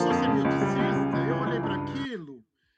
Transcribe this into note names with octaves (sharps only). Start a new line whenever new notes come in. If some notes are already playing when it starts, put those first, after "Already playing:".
Already playing: D3 F3 A#3
F2
C#3
C#2
G3
C#2
C#3
C#2
E3
C#2
G2